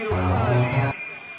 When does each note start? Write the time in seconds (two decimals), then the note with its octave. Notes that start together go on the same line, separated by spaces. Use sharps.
0.11 F#2
0.36 A#2
0.41 B2
0.72 C#3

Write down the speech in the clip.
الخالية.